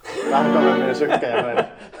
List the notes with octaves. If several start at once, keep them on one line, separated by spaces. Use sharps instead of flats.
F#3 A#3 D4
F#4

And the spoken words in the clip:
vähän kovemmin sykkejä.